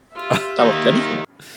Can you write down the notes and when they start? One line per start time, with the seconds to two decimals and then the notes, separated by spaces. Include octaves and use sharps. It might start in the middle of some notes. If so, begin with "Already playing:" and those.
0.15 F4 G4 E5
0.60 D#3 A#3 D#4 F4